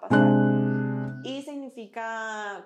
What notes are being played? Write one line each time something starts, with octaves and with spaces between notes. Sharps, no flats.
C3 G#3 D4 F#6